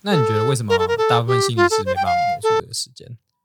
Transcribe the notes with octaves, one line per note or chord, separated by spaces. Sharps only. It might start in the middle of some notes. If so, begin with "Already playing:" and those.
A4
A#4
A4
A#4
A4
G4
F4
A4
C5
G5
F5
A4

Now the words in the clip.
那你觉得为什么大部分心理师没办法挪出这个时间？